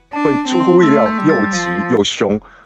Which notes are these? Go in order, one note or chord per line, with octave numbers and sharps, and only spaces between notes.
D4 A5
C4
C6
A3 E6
G6
G3
A6
F3 A6